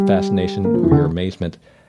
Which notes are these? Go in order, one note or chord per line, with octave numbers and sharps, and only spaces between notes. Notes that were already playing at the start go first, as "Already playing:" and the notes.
Already playing: G3
A#3
F3
E3
D3